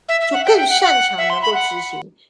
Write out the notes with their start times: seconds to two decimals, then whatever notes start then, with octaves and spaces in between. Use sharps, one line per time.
0.09 E5
0.21 E5
0.33 F#5
0.45 G5
0.57 G5
0.69 F#5
0.81 F#5
1.18 E5
1.30 C6
1.42 B5
1.54 F#5